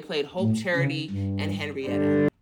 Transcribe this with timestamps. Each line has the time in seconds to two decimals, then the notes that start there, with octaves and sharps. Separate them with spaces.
0.40 A2
0.76 C#3
1.11 G2
1.82 G2 D3 G3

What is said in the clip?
played Hope, Charity, and Henrietta.